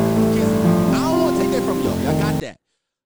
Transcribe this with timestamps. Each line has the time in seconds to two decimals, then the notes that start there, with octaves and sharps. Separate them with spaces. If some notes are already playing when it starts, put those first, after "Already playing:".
Already playing: A1 G3
0.16 A3
0.40 G2
0.65 F3
0.88 C3
1.12 F4
1.36 G3
1.60 C4
1.84 F1
2.08 D#3